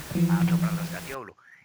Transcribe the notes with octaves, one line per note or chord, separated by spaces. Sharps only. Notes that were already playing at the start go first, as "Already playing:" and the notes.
E3 F3